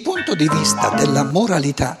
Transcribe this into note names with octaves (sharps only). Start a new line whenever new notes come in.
F#6 G6 A6 A#6 C#7 E7
G#2 D#3 C#4 A#4 C6 E6
F#5 G#5 A#5 C6 C#6 D#6
A#2 C#3 A3 E5 F5 F#6